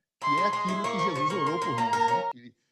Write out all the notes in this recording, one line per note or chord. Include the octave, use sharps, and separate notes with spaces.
E4 C6
G#3
G#3 C6
E4
A#3 C#6
F3
C3
A#3
A#4 C6
A#3
A#3 A#5
A#4
C#4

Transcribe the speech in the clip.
que é aquilo que Jesus orou por nós, né? Que